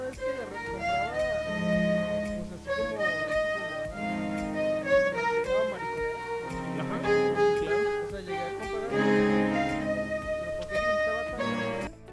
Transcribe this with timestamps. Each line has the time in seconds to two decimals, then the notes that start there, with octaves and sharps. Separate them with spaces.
0.19 C5
0.51 A#4
0.81 F5
1.13 D#5
1.44 G#2 F3 G#3
2.68 C#5
3.00 D#5
3.31 D#5
3.92 F2 D#3 G#3 C4 D#4 F5
4.55 D#5
4.85 C#5
5.17 A#4
5.48 C5
5.80 A#4
6.41 C#3 F3 C4 D#4
7.04 G#4
7.35 G#4
7.66 G#4
8.28 G4
8.60 G4
8.90 C#3 G#3 C4 D#4 G#4
9.52 F5
9.83 D#5
10.76 D#5
11.39 A#2 G3 A#3 C#5